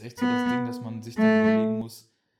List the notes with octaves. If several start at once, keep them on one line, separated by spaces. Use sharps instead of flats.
B3
A3